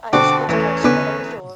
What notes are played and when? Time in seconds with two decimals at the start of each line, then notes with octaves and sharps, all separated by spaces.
0.13 B2 D3 C4 D4 F#4 G4 F#5 D6
0.49 E2 E3 A3 C#4
0.84 D3 B3 B4 G#5 D6